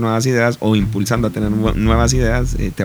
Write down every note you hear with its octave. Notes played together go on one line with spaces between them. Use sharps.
A2 A3
C4 F4
F3 G3
E1 A#3
C#2 F#3
E1 E3